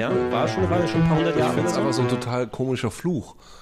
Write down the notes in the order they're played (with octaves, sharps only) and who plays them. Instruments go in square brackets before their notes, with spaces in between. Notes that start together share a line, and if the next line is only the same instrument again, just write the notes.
[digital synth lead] B2
B2
A2
F#2
A2
E3
D3
B2
A2
A2
B2